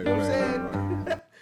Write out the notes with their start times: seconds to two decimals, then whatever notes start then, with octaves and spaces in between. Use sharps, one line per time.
0.06 G2 D4
0.40 G3 C4
0.74 G2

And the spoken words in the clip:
You know what I'm saying? right,